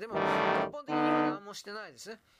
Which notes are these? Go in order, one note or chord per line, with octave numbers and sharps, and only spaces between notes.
A1 F#2 D#3 G3 A3
D3 B3 D#4